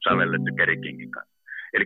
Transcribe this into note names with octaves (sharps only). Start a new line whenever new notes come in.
C#3 G3 B3